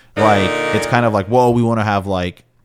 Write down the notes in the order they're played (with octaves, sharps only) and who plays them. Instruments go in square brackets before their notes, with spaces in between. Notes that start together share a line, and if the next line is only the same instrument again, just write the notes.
[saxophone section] A#2 D3 D#4 A#4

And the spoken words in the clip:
like it's kind of like whoa we want to have like